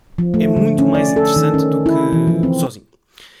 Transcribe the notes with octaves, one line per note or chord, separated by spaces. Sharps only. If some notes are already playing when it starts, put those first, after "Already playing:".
F3
A3
D3
C#4
D5
A4
D#3
C#4
E4
E3
F3
C4